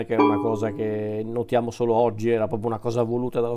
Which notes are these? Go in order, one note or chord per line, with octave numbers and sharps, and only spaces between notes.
D4 G4 G#4 G#5 B5 D6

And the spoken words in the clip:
è che è una cosa che notiamo solo oggi, era proprio una cosa voluta dallo